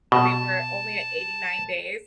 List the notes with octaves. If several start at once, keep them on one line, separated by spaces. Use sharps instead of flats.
B2 A5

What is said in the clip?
they were only at 89 days.